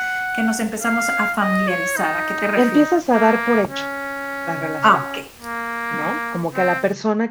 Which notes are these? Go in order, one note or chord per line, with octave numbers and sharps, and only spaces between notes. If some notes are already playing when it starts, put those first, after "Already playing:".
Already playing: F#5
F5
D#5
C#5
D#4
A#3
C#4
A#3
C4